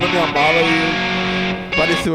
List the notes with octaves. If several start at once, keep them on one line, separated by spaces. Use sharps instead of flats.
D3 F#3
D#3 B3
F#3 A#3
F2 C#5